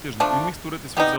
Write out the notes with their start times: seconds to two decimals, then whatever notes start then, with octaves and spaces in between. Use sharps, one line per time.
0.20 F3 A3 D4
0.97 G3 B3 D#4